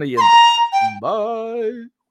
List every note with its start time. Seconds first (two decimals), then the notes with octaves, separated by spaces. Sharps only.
0.17 C6
0.21 A#5
0.72 G5